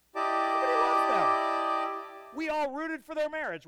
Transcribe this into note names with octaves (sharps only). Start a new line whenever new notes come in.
E4 G4 D5 D#5 A5 D6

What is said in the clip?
Everybody loves them. We all rooted for their marriage.